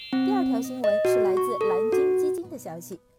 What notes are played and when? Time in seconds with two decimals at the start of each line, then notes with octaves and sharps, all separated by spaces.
0.13 C4
0.84 D#5
1.05 F#4
1.37 C#6
1.61 A4
1.92 F#4